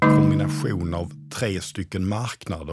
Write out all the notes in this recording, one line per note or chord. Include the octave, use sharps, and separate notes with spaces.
D3 G3 A3 D#4 C6 D6